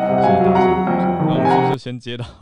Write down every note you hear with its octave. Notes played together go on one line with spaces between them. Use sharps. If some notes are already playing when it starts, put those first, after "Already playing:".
Already playing: C2 D#5 F#5
C3
F#5
F#3 F5 G#5
F#3
F#3 F#5 A#5
F#3
F2
F2
D#3
C3
G#5
F#5 A#5